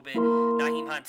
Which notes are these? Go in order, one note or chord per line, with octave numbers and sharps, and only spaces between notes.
A#3 E4 A#4 C6